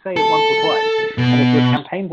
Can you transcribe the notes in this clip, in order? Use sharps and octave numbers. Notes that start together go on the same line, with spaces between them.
A4
B2